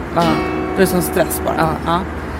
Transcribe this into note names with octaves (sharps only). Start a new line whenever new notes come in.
D2 G3 A#3 D#4 F#4 E5